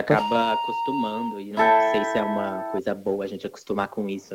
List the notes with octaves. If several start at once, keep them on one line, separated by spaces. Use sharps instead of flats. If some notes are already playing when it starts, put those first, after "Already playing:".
A#5
E4 A4 E5 G5